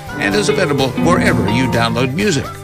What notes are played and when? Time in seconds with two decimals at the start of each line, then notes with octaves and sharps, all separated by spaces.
0.11 D3
0.49 G#4 A4
0.97 D#2 A#2 F3 B3
1.48 E3 A#5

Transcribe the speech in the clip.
and is available wherever you download music.